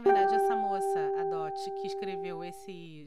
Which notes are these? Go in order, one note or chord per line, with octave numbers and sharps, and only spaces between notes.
G4 G5